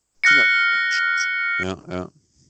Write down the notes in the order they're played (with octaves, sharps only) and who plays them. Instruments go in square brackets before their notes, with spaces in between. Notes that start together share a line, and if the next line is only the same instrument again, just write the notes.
[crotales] F6 F#6 A#6 C#7